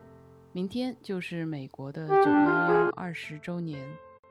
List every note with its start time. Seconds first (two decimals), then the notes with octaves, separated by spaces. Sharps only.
2.10 G4
2.25 D4
2.46 F4
2.69 G#4